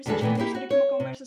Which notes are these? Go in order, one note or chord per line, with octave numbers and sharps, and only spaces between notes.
E2 D3 G3 G#3 F#4 A4
A#2 D#3 E3 A3 B3
A#3 D#4 E4 G4
F#4
C#5
C3